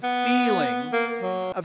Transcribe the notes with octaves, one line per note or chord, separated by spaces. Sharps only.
B3
A#3
F#3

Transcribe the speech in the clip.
feeling of